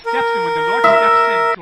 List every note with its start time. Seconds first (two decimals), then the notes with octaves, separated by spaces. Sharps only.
0.06 A#4
0.84 E5